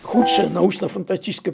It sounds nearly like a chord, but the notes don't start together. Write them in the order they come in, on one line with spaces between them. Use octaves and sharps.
F#5 B4 E4 G5